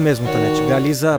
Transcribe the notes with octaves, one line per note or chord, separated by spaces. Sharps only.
D#3 F#4 C#5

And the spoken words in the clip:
mesmo, Tonete. Galiza